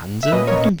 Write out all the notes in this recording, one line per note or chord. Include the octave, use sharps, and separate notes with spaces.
E5
A#2 A#3 C#4 B4 D#5
A#4 C#5